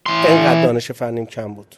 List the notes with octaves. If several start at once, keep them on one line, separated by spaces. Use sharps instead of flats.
E3 C6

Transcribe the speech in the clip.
انقدر دانش فنیم کم بود.